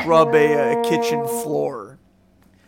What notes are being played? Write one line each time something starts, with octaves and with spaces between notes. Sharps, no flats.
A#3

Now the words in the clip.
scrub a, a kitchen floor.